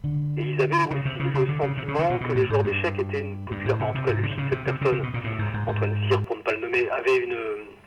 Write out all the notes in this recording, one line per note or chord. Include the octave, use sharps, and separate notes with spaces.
D3
C#3
C3
C#3
C#3
D3
C#3
C3
C#3
D3
B2
B2
A2
G#2
G2
G2
A2
C3
C3
G#2
D3
C3
C#3
C3
C3
C#3
C3
B2
A#2
A2
G#2
G#2
G#2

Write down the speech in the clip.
Et ils avaient aussi le sentiment que les joueurs d'échecs étaient une population, enfin en tout cas lui, cette personne, Antoine Cyr pour ne pas le nommer, avait une